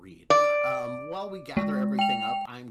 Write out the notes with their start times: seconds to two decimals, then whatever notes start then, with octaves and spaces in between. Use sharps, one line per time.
0.30 D5
1.57 G#3
1.99 G5 F7